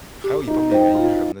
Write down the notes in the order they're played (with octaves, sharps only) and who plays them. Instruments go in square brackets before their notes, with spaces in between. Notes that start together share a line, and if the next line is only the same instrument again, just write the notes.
[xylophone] G4
[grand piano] D#4
[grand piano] D#4 [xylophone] C5 G5
[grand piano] F4